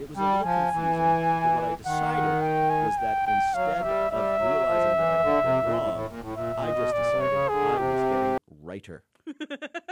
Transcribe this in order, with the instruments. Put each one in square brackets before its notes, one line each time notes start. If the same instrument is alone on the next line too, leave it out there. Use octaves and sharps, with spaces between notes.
[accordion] G3 [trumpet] G5
[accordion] F3 [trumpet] G#5
[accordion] E3
[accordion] D#3 [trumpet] F#5
[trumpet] F#5
G5
G#5
G5
G5
[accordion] F#3 [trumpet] F5
[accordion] F#3
[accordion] G3 [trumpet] E5
[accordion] G3 [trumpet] E5
[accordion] F#3
F3
E3
D3
C3
A#2
A2
A2
A#2
A2
[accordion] A#2 [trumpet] E5
[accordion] A#2
[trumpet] D#5
[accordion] B2
[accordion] A#2 [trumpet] D5
[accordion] C3
[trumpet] C#5
[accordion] C#3
[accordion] D3 [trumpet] G#4
[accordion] B2
[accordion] C3 [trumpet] G4